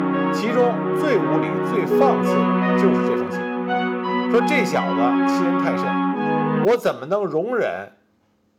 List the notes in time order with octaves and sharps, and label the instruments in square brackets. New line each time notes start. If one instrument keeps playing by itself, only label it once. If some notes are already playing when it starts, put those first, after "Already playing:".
Already playing: [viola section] D#3 F#3 C#4
C#5
D#3 F#3 C#4 D#5
F#4
D#4
F#4
F#3 B3 G#4
C#5
D#5
F#3 B3 G#5
F#5
B5
G#5
F#3 C#4 B5
G#5
G#5
D#3 G#3 B3 G#5